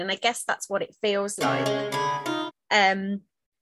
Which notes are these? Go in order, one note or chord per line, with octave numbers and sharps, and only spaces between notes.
C3 D#3 A3 C#4
G#3
D3 G#4 B5
D#4 F4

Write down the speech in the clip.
And I guess that's what it feels like. Um,